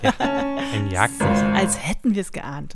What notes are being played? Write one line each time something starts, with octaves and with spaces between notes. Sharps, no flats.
C#4 A5
G#1 C#2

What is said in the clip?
Ja, ein Jagdmesser. Als hätten wir es geahnt.